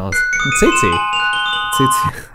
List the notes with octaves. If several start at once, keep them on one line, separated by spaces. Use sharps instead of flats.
F#6 C7
C#7
D#6
D#7
C6
E7
G#5 F#7
F7
F#6
G7
D#6
F#7
C6